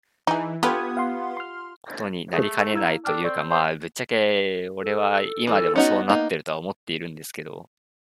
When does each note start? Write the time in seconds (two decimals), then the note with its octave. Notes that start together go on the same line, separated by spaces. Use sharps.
0.27 E3 D#4 G#4
0.63 B3 F4 G4 A4 B4 D#6 G#6
0.97 F5 F#5 C6
1.37 C6 F6
2.33 A3 G#4
2.59 A4
2.74 A#3 E4 E6 G#6
3.05 D4 A4 G5 F6
3.24 C4 D5 C#6
3.50 C5
4.80 A4
5.47 E3 A4
5.76 B3 C#4 D#4 F#4
6.09 A#3 D#4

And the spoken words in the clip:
ことになりかねないというか、まあ、ぶっちゃけ俺は今でもそうなってるとは思っているんですけど、